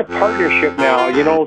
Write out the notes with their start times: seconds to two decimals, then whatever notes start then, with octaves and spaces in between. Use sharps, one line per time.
0.09 F2
0.78 A#2
0.97 F4
1.13 D2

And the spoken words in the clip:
a partnership now. You know,